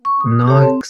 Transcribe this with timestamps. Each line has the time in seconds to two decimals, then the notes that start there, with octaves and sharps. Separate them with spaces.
0.05 C#6
0.21 D#6
0.47 G4 A4 C#5 A5
0.63 C4